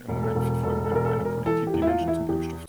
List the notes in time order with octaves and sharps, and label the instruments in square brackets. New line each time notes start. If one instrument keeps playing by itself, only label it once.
[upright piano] E1
A4
E1
E1 A4
A4
E1 A#4
A4
E1
A#4
E3 A4
G4
E2
E4
F4
E3
E4
E2 G4